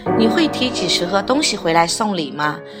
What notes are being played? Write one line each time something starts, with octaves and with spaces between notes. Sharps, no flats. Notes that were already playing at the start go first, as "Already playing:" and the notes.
G#1 D#2 F#3 G3 F#5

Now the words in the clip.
你会提几十盒东西回来送礼吗？